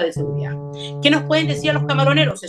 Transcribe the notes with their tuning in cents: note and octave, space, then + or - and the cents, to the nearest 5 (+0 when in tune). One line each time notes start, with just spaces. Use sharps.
D3 -45
D3 +0